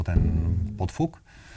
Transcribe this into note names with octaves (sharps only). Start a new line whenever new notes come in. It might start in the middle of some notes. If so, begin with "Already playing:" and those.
G#2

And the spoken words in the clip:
ten podfuk.